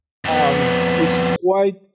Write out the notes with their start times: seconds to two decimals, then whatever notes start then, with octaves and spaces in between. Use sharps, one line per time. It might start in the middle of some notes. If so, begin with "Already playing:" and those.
0.25 F2 B3